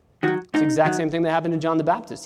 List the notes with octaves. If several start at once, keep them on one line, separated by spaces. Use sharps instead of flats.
D#3 F#3 F#4
G#2 D#4
D#3 F#3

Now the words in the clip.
It's the exact same thing that happened to John the Baptist.